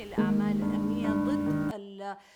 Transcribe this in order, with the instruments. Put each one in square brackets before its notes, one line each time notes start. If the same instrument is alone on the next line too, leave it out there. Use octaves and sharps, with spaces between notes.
[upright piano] D#3 [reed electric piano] G#3 A#3
[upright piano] G2
G2
D#3